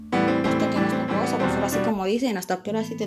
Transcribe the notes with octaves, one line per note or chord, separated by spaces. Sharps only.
A2 E3 G3 B3
C4
A2 E3 G3 C4
C4
A2 E3 G3 D4
C4
A2 E3 G3 C4
B3
E2 B2 G3 C4
B2 G3 D4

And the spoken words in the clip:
hasta que nos tocó eso, pues ahora sí como dicen, hasta que ahora sí te